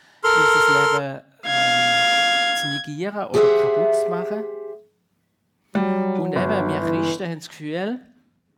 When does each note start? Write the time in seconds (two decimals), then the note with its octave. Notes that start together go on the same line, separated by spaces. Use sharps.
0.24 A4 A#4 C6 F6
1.47 F5 G#6
3.34 G4 G#4 C5 D5 E5 F#5
5.75 F#3 G3
6.36 G1
6.81 E3